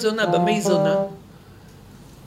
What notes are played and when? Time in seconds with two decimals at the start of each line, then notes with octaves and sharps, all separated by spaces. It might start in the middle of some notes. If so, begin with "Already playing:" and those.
0.23 F3
0.65 G3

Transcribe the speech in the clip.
זונה. במה היא זונה?